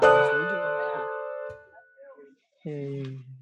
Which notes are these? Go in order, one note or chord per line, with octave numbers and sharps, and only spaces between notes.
A4 C5 D5 D#6 F#6